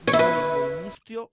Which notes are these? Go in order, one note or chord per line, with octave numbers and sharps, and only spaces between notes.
C#5
E4
B4